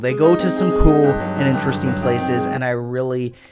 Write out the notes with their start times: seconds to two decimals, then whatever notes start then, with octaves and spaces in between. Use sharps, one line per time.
0.07 G#3
0.23 D#4
0.39 C4
0.56 G#4
0.71 G#3
0.89 D#4
1.04 G2
1.20 F#3
1.36 D3
1.53 G2
1.69 G2
1.86 F#3
2.02 D#3
2.18 C4
2.34 G#3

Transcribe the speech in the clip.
They go to some cool and interesting places and i really